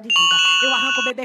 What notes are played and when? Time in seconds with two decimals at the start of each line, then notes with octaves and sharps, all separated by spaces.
0.10 F7
0.16 C#6 F#7
0.31 F#6 F#7
0.39 E7
0.45 C#6 F7
0.60 F#6
0.74 C#6
0.87 F#6 F7
0.95 E7